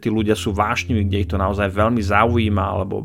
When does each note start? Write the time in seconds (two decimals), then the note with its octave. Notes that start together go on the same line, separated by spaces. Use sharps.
0.19 F2
0.54 F2
0.88 F#2
1.22 E2
1.58 F2
1.80 F2
1.98 F#2
2.04 F2
2.26 F#2
2.44 F#2
2.60 F2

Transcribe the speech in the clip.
tí ľudia sú vášniví, kde ich to naozaj veľmi zaujíma alebo